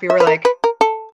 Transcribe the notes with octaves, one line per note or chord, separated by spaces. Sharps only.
E5
B4
A#4
B4
A#4
A4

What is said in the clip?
We were like,